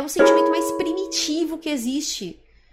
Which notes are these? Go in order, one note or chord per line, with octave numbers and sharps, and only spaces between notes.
E4 G#4 A#4 C#5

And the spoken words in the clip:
um sentimento mais primitivo que existe